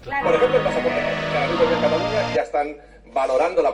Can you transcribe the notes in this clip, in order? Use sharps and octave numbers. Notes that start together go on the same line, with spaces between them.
G#2 D#3 F#3 B3 C#5 D#5
D5 E5
A#2 F3 A#3 D4 D#5 F5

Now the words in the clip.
Claro. Por ejemplo, el pasaporte COVID, que ahora mismo ya en Cataluña ya están valorando la